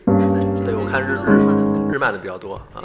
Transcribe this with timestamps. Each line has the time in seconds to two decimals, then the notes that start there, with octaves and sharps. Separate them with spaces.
0.07 G2 G3 A#3 C#4
1.27 G#2 D#3 G#3 C#4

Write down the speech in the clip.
日本对我看日日日漫的比较多啊。